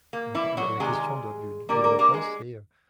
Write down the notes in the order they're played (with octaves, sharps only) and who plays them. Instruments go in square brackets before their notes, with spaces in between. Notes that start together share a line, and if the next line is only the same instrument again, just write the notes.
[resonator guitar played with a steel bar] A#3
E3 E4
F#3 F#4
C3 D#3 G3 G#3 G#4
D3 G3 A#3 A#4
A#3 A#4
A#3 A#4
G#3 G#4